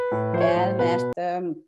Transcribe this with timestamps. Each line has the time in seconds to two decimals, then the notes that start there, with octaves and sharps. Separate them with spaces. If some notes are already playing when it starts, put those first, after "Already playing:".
Already playing: B4
0.11 A2
0.33 F3 C5
0.41 C#5
0.48 C5
0.55 A2
0.79 B2 B4